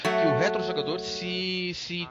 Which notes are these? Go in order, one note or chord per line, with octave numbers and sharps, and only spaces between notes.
F#3 A3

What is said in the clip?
que o retro jogador se, se Ah.